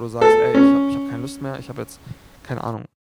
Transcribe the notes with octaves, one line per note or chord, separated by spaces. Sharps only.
A4
C#4